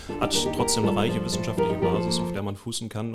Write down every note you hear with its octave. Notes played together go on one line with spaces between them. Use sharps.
D3 F4 A4
D#4 G4
D#2 G4 A#4
D#4 G4
D#2 G4 A#4
G3 F4 A4
F3 A4 C5
A2 A4 C5
F3 G4 A#4
D#4 G4
F3 G4 A#4
A4 C5
A#3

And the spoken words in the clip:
hat trotzdem eine reiche wissenschaftliche Basis, auf der man fußen kann.